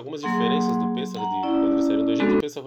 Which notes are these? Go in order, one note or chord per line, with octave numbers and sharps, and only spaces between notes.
F#3 A#3 G#4 F#5 C6
F#5 A#5
C#4 E4 D5
G#3 B3 C4 D4 F#4 A4